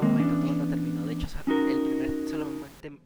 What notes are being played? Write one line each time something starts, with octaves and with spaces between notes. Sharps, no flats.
D#3 G#3 A#3 C4
E3 B3 C#4 D4
C#4 D#4 F#4 A#4